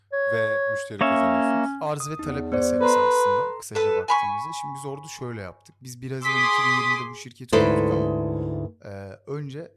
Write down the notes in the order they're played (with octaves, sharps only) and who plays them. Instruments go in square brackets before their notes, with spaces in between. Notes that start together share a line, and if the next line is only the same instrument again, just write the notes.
[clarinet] C#5
[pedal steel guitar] A#3 C#5 E5 [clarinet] C#4
[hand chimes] D#6
[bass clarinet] E2 [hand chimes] D#4
[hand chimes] B3 C5 D5
[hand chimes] A4 A#5 C6 [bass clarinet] B4
[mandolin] A4 B4
G#5 B5 C#6
[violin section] G#4 C6 D6 [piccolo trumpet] D#6 [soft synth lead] B6
[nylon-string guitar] D2 G#2 E4 A4 B4 C5